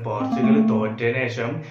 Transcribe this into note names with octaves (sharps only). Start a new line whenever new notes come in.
C4
A#3
A3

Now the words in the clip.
പോർച്ചുഗൽ തോറ്റതിന് ശേഷം